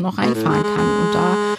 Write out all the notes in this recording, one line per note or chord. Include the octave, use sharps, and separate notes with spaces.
B2
A2
G#3
G#3
G#3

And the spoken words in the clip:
noch reinfahren kann? Und da